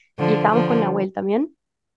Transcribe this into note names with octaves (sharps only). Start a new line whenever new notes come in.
D3 F3
D3 F3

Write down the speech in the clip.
y estábamos con Nahuel también.